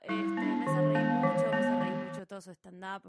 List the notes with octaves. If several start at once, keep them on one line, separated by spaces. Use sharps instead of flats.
G3 E4
B3 D4
D#3
G#3 B3
E3
G#3 B3
E3